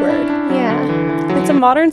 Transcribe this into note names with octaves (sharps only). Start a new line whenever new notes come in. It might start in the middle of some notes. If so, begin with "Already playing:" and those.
Already playing: C#4 D4
E4
D4
F#3
D3
E3
E3
F#3